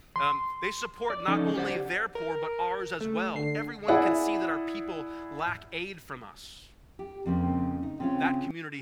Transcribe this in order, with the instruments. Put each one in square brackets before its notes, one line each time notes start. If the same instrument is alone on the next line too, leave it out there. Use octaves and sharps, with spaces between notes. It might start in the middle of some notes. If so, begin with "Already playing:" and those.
[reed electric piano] C6
[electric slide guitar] D5
C#3 F3 C#4 D#4 A4
G4 C5 D5 F#5
[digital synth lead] A#4
A3
[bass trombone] D3 [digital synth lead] C7
[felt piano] E4 G#4 D5 F#5
[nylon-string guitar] G4
[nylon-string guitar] F2 C#3 A#3 [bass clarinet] C4
[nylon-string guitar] D#4
[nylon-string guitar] C#3 C#4 F4 [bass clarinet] C4